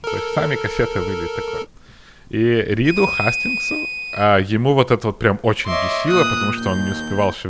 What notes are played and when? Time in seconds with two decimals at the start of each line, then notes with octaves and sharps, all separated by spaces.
0.04 A4 A#4
2.88 D#7
5.65 C#5 D#5 E5 C6 D6
6.08 A#2 D#6 F#6
6.57 D#2 G6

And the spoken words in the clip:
То есть сами кассеты были такое. И Риду Хастингсу, а, ему вот это вот прям очень бесило, потому что он не успевал все